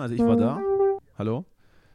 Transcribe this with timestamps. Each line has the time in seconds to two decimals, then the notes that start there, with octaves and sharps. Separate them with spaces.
0.19 A#3
0.56 G4
0.79 G4